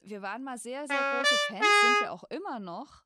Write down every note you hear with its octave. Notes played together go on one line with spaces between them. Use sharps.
C#4
D5
G#4